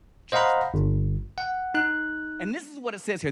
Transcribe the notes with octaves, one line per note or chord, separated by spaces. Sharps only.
C5 D#5 F5 F#5 A#5 B5
G1
F#5
D#4 F#6